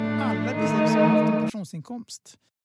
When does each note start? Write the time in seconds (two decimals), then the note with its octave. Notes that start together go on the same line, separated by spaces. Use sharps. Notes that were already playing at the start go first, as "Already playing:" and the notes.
Already playing: A2 A3 D4
0.54 D#3 A3 D#4